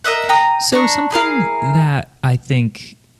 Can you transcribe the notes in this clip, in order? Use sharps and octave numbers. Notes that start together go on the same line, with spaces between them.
A#4 D#5 E5 F#5
G5 A#5 D#6
D4 A#5 C#6
E4 G#4 A#4 F5